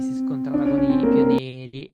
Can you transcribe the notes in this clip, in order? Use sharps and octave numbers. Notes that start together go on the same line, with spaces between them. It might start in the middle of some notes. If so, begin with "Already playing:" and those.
Already playing: C4
D4
C#4
C#4
C4
A#3
A#3